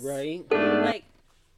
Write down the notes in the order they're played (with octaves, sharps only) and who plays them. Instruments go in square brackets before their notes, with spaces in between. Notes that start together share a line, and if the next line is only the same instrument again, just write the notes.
[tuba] G#2 [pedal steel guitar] A3 B3 [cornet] D4 [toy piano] A4